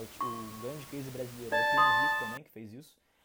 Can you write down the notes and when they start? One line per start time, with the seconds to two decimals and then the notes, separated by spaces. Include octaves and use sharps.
0.21 C#6
1.52 D5 A5
1.77 C6 D#6